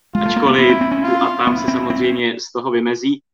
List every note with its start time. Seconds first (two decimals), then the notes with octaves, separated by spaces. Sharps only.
0.14 G#3 F4
0.26 A3
0.36 A#3
0.47 B3
0.58 B3 E4
0.69 C4
0.81 C4
0.91 C#4
1.03 F4
1.47 B3 E4
1.68 C4
1.90 C4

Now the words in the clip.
ačkoliv tu a tam se samozřejmě z toho vymezí.